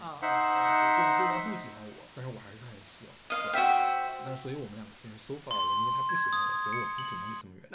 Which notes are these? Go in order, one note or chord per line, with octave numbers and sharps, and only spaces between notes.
D#4 C5 E5 F#5
D#5 F5 C6
F#4 C5 E5 G5
C6
G#6
D#6
C#7
F#7